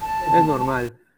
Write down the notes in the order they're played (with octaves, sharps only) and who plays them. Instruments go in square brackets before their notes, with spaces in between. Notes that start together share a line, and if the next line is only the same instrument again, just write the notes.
[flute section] A5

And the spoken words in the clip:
Es normal.